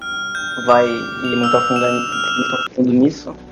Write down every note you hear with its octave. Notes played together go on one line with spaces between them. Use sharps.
F6
G6
D6
F7
E6
E7
F6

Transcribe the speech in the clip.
vai ir muito a fundo, muito a fundo nisso,